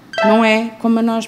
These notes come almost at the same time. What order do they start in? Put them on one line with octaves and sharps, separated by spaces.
G6 E5 A5